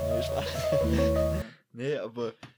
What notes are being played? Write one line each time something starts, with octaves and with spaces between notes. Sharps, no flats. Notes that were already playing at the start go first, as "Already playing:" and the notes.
Already playing: E2 C#3 E3 C#5 D#5 E5
D#5
C#5
B4
E5
D#5
C#5
D#2 D#3 A3 E4 B4
C#5
D#5